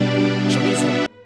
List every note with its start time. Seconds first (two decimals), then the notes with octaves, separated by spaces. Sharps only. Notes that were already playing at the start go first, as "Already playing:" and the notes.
Already playing: B2 G3 D4 D5
0.32 B2 B3 D4 E5